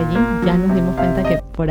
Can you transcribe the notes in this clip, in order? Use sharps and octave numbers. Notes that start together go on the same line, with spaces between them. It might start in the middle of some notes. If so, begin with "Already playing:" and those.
Already playing: A#2
A#3
F#3
C3
C3 F5
D#5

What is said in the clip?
allí, ya nos dimos cuenta que por